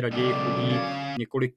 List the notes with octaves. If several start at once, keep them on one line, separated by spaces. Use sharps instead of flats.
C#2 F#2 B2 D3 D5
C#4 F5